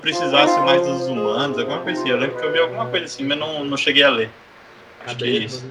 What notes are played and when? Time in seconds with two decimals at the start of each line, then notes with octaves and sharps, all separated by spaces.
0.13 F3 F4
0.30 C4
0.36 D#4
0.47 C4 F4
0.63 F3
0.81 F3
0.98 F3
1.14 G#3 G#4
1.31 G#2
1.49 C3
1.66 F3
1.83 C3 D#4
1.95 F3 F4
2.06 G4
2.17 B2 G#4
2.34 B2 B4
2.51 B2
2.68 B2